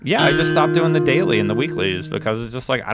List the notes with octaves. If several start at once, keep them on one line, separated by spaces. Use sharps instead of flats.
D#3 F4